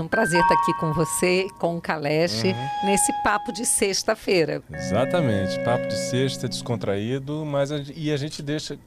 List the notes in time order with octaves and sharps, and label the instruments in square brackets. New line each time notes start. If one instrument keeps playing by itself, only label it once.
[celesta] G6
A#5 C#6
[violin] G#5
[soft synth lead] C3 [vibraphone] F#3 [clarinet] C#5